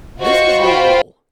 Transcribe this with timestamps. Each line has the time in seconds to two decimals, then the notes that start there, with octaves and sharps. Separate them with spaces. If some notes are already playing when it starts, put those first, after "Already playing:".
0.20 F4 F#4 C5 D#5 C#6
0.61 F4 C5 G5 B5